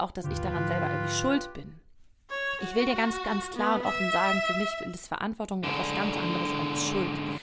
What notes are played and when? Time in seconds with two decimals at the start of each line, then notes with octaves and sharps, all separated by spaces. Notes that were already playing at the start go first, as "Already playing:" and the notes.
0.24 D#2 G#2 D3 F4 G4 B4
0.55 G#2 D3 F3
2.30 C#5
2.61 F#4
3.56 B3
3.85 E5
5.63 G#2 D3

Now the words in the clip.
auch, dass ich daran selber irgendwie schuld bin. Ich will dir ganz, ganz klar und offen sagen, für mich ist Verantwortung etwas ganz anderes als Schuld.